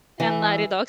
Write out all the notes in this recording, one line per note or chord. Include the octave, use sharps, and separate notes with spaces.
E3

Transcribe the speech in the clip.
enn det er i dag.